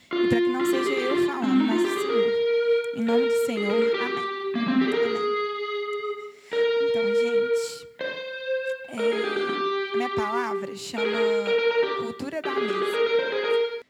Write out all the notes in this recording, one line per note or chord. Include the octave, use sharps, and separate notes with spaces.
F4
F4
G4
G#4
G4
F4
C4
D#4
F4
G4
G#4
A#4
A#4
G#4
A#4
A#4
G4
G4
A#3
C4
G4
G#4
A#4
G#4
A#4
C5
A#4
G#4
G4
G4
G4
A#4
G#4
A#4
A#4
A#4
A#4
G4
G4
G#4
G4
G#4
A#4
A#4
C5
G#4
A#4